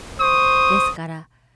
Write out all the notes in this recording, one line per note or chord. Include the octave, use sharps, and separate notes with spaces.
C5 C#6 D#6